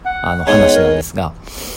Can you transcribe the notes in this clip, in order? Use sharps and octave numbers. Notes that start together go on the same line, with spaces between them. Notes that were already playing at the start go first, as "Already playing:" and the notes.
F#5
G#3 B3 D#4 C#5
A#4